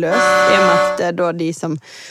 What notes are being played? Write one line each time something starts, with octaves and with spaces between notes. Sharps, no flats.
F#3 D4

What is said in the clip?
løst, i og med at det er da de som